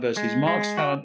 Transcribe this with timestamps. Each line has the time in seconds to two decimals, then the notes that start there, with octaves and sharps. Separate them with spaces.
0.17 G#3
0.47 G#3
0.77 F#4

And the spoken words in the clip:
versus Marc's talent.